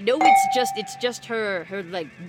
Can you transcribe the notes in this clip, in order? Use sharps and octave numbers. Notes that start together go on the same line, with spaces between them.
F#5 G5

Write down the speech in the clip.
know it's just it's just her her like